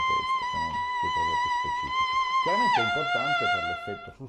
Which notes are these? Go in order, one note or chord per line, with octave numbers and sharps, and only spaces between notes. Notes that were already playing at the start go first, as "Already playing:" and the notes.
Already playing: C6
B5
B5
C6
B5
F5